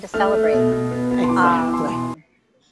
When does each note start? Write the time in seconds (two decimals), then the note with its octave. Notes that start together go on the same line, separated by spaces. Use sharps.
0.14 A3 F6
0.33 A3
0.52 B2
0.72 B2
0.91 B3
1.11 B3
1.24 C6
1.29 E3 D6
1.45 B3 E6
1.59 D6
1.68 E3
1.74 C6
1.87 B2 C6